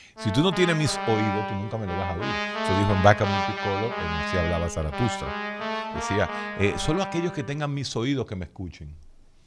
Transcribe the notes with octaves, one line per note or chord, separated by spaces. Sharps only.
A3
G#3
G3
G3
G#3
A3
G#3
G3
G3
G#3
G3
G#3
A3
A#3
G#3
G3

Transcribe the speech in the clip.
Si tú no tienes mis oídos, tú nunca me lo vas a oír. Eso dijo en Vaca Multicolor, en Así hablaba Zaratustra. Decía, eh, solo aquellos que tengan mis oídos que me escuchen.